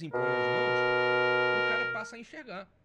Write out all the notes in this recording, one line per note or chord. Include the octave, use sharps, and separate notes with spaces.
B2 A#4